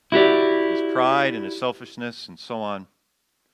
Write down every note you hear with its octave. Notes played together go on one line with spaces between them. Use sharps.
E4 F#4 G4 D5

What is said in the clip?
and his pride and his selfishness and so on,